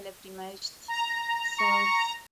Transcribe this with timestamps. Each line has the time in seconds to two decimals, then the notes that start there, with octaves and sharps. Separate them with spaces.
0.88 A#5
1.59 C#6